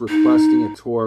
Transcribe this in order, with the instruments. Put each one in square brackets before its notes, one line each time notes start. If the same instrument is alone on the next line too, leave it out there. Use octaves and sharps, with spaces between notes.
[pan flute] D#4